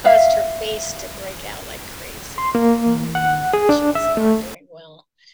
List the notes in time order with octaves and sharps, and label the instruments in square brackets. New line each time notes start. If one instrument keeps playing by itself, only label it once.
[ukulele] E5 F5
[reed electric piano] C6
A#3
F#5
G#4
D4
E5
A3